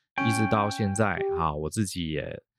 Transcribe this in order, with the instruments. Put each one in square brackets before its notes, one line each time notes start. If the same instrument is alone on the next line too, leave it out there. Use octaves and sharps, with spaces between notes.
[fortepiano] C#4 [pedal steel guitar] G5
[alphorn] G4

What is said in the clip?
一直到现在哈，我自己也